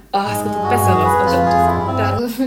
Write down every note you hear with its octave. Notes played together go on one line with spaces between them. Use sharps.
G#2 G#3
G#3
G2
F#4
F#2 G#4
B4
F2
F4
F2 G#4
E4
G2
C4